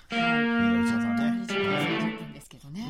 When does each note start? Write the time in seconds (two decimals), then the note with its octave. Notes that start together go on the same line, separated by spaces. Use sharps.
0.12 A#3
1.50 G3
1.70 D3
1.80 E3
1.90 A3